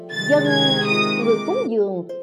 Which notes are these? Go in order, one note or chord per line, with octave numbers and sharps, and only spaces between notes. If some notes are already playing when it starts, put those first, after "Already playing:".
C3 D#3 G#3 A6
G#6
D#6
D6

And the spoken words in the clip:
dân người cúng dường